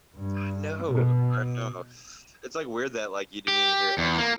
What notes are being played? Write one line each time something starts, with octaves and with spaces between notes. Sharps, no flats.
G2
B2
G4
E2
A#3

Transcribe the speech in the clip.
No, I know. It's like weird that like you didn't even hear anything